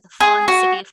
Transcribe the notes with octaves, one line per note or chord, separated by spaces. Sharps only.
G#4
F#4